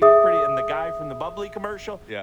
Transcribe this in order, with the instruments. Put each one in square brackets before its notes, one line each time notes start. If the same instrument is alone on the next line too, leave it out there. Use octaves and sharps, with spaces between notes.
[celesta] G#4 E5 D#6